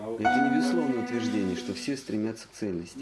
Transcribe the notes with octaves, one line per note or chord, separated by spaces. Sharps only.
B3 F#5